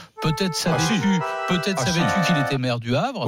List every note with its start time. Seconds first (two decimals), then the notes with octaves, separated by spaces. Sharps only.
0.17 A4
0.66 B3 G4 C5 G#5 C6 F#6
1.00 A#4
1.20 G4 B4 E5 B5 E6
1.81 B4 G5
1.99 C4 F4 D5 D#5 F#5 A5